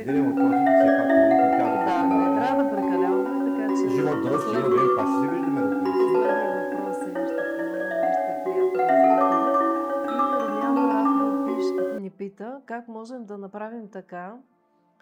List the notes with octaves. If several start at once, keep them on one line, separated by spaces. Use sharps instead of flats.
C#4
C#4
B4 G5
C#4 F#5
C#4 E5
C#5
D5
C#4
E4 E5
E4
F#5
B4
E4 G5
B4 A5
E4 G5
A5
C#4 G5
A4 A5
C#5 G5
C#4 A5
G5
C#5
C#4
G5
F#4 A5
F#4
G5
B4
C#4 B5
C#5
B5
C#4
F#4 B5
F#4
B5
B4
E4 C#6
C#5
D6
E4
F#4 E6
F#4 C#6
D6
B4
C#4 A5
B4
C#4
D4
B4
D4
F#4 B5
F#4 B5
B4 A5
C#5
D4 D5
B4
D4
D4
B4
D4
E4 C#5
B4
D5
E4
E4 D5
C#5
D5
E4 E5
D4 F#5
C#5
D4
F#4
F#4
B4 F#5
C#4 E5
A4 F#5
A5
C#5 D6
E4 D6
C#5
D6
E4
D4
C#5
D4 E6
D4 D6
C#5
C#6
D4
C#4 C#6
B4 A5
C#4 B5
D4 D6
C#5
D4
F#4
F#4
C#5